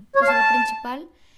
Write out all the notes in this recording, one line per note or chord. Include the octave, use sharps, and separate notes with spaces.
C#5
F5
A5